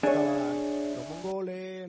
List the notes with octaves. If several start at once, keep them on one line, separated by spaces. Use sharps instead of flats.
D4 G#4 C#5 E5 G#5